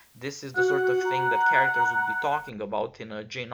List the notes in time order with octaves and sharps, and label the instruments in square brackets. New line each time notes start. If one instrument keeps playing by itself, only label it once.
[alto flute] F#4 [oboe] F#5
[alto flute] A#5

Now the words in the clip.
This is the sort of thing that characters would be talking about in a Jane